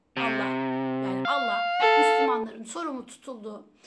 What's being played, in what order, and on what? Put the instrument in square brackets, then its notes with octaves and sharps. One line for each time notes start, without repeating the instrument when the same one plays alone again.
[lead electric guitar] C3
F5
[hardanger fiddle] A4